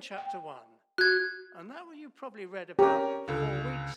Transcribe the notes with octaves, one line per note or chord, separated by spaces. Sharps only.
G5
F#4 F#6 G#6
C#4 G4 A#4
C#2 D3